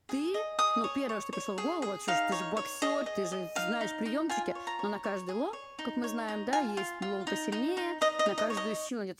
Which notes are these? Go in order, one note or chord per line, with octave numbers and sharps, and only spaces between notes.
G#4
D#5
G#4 D#6
C#5
C#5
C#5
G#4
G#4
D#4 F5
C#5
C#5
G#4 D#5
D#5
D#5
D#4 F5
D#4
D#4
F4 G#5
C#5
A#5
C#5
C#5
G#4
C#5
D#4
C#5
D#4
F4 G#5
F4
F4
D#4
D#4
D#4
D#4 D#5
D#5
D#4
D#5
C#5
D#5